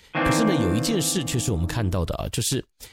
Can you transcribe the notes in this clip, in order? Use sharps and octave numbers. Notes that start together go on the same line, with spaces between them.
D#3 E3 A#3 C4 D4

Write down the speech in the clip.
可是呢，有一件事却是我们看到的啊，就是